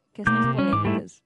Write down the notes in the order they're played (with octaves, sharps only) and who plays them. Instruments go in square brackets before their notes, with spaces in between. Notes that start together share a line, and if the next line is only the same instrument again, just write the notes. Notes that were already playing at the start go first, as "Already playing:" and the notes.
[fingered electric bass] B2 A3 [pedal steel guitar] A#3 D6 G6
[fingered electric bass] C3
[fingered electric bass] G3 [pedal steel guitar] C#4
[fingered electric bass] G#2 [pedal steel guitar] D6
[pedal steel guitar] G3 A3 E4